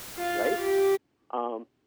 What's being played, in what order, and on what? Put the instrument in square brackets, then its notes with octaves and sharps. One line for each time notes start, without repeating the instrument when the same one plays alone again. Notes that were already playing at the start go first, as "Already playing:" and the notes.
[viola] F4
G4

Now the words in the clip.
right? Um,